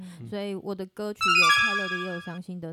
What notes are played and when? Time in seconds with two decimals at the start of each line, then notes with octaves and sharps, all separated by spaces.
1.21 E6
1.28 F6
1.35 D#7
1.42 D6
1.49 G#6